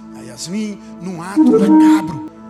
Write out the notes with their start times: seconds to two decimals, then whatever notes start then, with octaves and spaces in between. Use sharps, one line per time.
1.36 D#4
1.44 B3
1.52 A4
1.59 G3
1.67 D#4